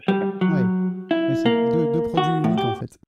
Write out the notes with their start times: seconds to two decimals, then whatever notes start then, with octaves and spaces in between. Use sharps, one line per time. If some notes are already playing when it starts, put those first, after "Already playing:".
0.08 G3
0.41 F#3
1.11 E4
1.46 A#3
2.17 F#4
2.44 A2
2.58 G4